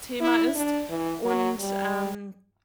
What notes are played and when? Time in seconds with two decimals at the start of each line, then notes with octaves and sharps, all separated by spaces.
0.21 E4
0.55 D4
0.90 E3
1.25 F#3
1.60 G3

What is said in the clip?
Thema ist und ähm,